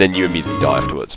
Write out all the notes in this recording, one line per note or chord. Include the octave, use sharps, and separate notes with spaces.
F#2 D4
G#2 C#4 G#4
G#2 C#3
C2